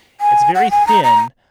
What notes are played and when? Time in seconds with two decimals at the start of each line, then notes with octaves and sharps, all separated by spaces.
0.21 G#5
0.55 F#5
0.71 G#5
0.87 A#5
1.04 A#5